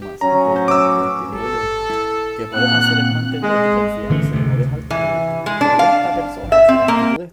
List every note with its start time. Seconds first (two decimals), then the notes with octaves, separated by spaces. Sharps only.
0.21 F#3 C#4 A#5
0.68 D6 E6
1.34 A4
2.54 A#2 A#3 C4 F#5 F#6
3.43 G#3
4.10 D3 E3 A3 C#4
4.33 D2 C3
4.90 E3
5.46 G#3
5.61 D4
5.79 F5
6.52 E5
6.68 C4
6.88 A#3